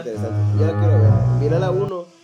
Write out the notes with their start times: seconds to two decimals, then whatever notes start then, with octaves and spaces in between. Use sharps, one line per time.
0.13 G#2
0.54 G#2
1.05 B1
1.45 D3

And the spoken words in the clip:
interesantes. Yo la quiero ver. Mira la 1,